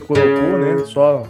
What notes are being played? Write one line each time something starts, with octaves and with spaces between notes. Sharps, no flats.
C#3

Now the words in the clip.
colocou, né? Só